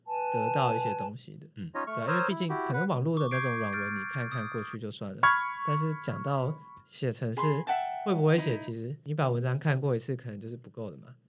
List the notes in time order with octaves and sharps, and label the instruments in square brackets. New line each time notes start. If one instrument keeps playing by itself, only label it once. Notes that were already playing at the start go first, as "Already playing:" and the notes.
[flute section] B4 G#5 A5
[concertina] C#4 D#4 F4 C#5 D#5
A3 C#6 F6
A#4 C5 C#5 A#5 D#6 E6
E4
E4 F#4 G4
B4 F#5
[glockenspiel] C#6 D6
C#6 D6 G6 G#6 C7 D7
F6 G6 A6 D7
D#6
[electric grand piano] B5 C#6 F6 G#6
[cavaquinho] G#4 B5 C6
E5 F#5 G5 A5
D#4 E4